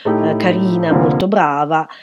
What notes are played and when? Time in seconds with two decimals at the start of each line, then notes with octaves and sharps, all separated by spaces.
0.05 A2 A3 D#4 G4
0.90 F1 F2 D3 F3 A#3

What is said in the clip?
eh, carina, molto brava,